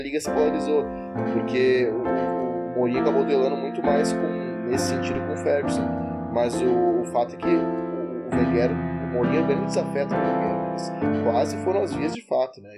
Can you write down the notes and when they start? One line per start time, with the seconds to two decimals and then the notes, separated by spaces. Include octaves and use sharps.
0.25 G3 C4 F4 A4 D5
1.14 C2 A#2 A3 C4
2.04 F3 C4 F4 A4 C5
2.94 F3 A#3 E4
3.84 F3 A3 C4
4.72 G2 F3 C4
5.63 F2 E3 A#3 D4
6.52 F3 C4 E4 A4
7.42 F3 C4 E4 A4
8.32 E2 C3 F3
9.22 C3 E3 G3
10.11 E3 G3 C4 F4 A4
11.01 G2 D3 A3 D4
11.91 D3 F3 A#3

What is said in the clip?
liga se polarizou, porque o, o, Mourinho acabou duelando muito mais com nesse sentido com o Ferguson. Mas o, o fato é que o, o Wenger, o Mourinho é o grande desafeto do Wenger, né? Eles quase foram as vias de fato, né?